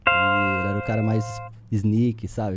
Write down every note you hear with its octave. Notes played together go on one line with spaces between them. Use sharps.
C5 F5